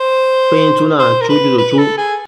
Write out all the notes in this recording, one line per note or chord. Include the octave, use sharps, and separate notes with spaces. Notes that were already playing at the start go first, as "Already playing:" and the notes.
Already playing: C5
C5
A#4
B4
B4
A4
G#4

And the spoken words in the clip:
奔猪呢，猪就是猪，